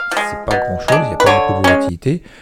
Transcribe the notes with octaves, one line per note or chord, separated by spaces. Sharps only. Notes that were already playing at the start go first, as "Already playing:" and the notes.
Already playing: F5
F3
G#3
B2
G#3 D4
B4
D3 C#5
G#3 C#4